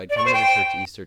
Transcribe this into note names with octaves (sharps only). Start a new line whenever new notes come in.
D5
C#6
C5
G5